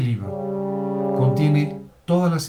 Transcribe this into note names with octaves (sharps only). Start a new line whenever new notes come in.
C#3 G3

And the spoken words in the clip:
libro contiene todas las